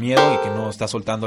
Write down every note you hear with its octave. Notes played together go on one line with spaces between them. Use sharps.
G4 A4 A#4 C5